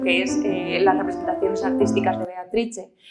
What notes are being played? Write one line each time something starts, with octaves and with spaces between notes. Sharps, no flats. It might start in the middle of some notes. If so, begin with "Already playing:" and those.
Already playing: C4
B3
D4
E3
B3
D4
F4
E4
A4
C4
A2
E4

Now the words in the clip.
que es eh, las representaciones artísticas de Beatrice